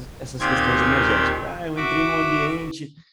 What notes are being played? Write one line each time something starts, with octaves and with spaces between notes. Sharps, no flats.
D#2 A#2 D#3 C4 G4 G#6
F#4 E5 D6